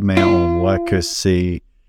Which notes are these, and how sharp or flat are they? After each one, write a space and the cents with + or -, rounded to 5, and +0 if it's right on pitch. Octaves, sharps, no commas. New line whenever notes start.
F4 -35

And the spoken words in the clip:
mais on voit que c'est,